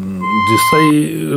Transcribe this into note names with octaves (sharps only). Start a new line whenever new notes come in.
C6